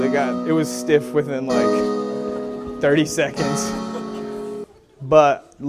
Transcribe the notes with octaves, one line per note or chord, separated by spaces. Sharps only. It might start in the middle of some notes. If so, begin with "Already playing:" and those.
Already playing: B2 F#3 B3 E4
C#3 G#3 B3 D#4
C#3 F#3 A3 C#4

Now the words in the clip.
It got it was stiff within like 30 seconds. But